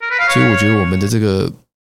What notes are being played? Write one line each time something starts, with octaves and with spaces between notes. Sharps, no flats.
A#4
B4
F5
C#5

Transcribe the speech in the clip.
所以我觉得我们的这个